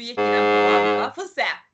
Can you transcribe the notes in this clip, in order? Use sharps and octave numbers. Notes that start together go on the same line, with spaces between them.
G#2